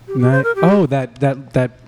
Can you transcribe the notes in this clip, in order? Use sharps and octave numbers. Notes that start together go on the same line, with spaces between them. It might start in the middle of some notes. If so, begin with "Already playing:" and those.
G4
G4
C5
A#4
G4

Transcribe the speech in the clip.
Ni- oh, that that that